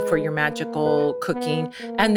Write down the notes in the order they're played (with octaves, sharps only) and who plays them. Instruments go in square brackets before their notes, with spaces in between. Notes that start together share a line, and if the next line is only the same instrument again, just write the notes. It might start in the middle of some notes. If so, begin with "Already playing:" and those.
Already playing: [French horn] G#3 [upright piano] B4
[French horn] A#3
[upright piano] B4
[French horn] B3
A#3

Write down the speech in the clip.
for your magical cooking and